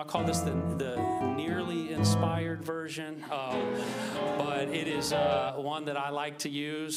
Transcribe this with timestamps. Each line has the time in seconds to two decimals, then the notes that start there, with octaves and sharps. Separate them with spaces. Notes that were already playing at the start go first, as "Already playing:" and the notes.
0.17 F2 E3 A3 F5
0.96 E4 F#4
1.21 G4
1.48 A#3
1.96 G#2 E3 C4 E4
3.50 B2 G#3 A3 B3 F#5
3.86 A3 C4
4.12 B1 D3 F#3 G#4 C6
4.90 D2 A#4
5.10 F2 D3 A4 D5 G5 A5
5.31 G5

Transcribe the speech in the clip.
I call this the, the nearly inspired version, um, but it is uh, one that I like to use.